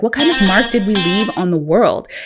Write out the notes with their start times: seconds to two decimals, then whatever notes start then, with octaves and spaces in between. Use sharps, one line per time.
0.20 A#3
0.33 C4
0.47 A#3
0.96 C4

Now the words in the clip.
What kind of mark did we leave on the world?